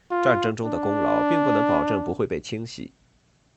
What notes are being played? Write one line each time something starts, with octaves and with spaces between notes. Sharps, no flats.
F4
D4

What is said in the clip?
战争中的功劳并不能保证不会被清洗。